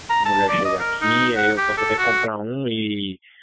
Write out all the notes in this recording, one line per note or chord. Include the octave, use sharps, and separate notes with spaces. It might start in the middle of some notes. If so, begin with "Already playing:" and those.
A#5
A5
D5
D#5
A#4
D#4
F#5
G4
A4
F#4